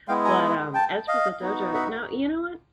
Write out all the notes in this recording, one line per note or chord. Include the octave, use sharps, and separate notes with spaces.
G#3 B3 E4 F5 G5
G#5 A#5
G5 A5
D#5 F5
B3 D#4 F#4
E5 F#5